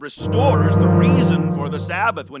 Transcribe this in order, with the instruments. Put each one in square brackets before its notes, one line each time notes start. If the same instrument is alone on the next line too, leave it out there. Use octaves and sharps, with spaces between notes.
[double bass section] G2 D#3 F3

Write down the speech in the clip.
restores the reason for the Sabbath when